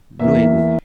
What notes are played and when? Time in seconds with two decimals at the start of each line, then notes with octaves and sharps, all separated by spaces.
0.19 E2 E3 A#3 E5